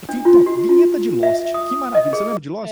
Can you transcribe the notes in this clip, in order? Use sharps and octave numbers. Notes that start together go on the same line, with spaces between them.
D4
F4
F#4
F4
E5
D#6
D#5
G#4